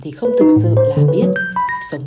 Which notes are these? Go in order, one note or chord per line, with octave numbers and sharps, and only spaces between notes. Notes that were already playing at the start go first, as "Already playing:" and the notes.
B4
D#4
A2
C5
D3
B4
F#3
G6
B5
A#6